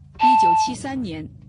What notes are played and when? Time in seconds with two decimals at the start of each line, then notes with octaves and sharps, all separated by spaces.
0.20 A5